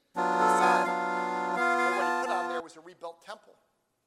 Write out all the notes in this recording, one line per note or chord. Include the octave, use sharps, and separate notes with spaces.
F#3 B3 D4 F4
A4
F#5
G#5
F#3 B3 D4 F4 F5
B3 F4 F5
F5
G#5
A5
B3 F4 A5